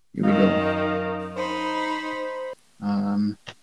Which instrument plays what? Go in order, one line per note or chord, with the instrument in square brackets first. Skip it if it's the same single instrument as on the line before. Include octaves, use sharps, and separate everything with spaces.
[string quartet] F#2 D#3 [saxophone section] D#4 F5
[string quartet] D#4 B5 [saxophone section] C5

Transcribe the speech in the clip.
Here we go. Um,